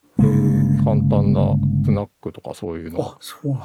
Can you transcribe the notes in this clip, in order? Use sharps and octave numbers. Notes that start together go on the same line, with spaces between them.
G1 C#3 G#3 A#3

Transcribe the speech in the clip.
え。簡単なスナックとかそういうのあ、そうなんだ。